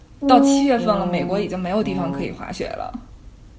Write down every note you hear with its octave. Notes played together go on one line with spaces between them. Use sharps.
C#4
F3
C#3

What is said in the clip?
到七月份了，美国已经没有地方可以滑雪了，